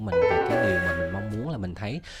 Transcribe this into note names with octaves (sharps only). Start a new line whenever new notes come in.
B4
A4
G4
F#4
E4 C#5 D5